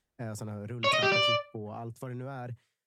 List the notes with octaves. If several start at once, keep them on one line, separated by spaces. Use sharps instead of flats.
C#5
D#5
G4
D5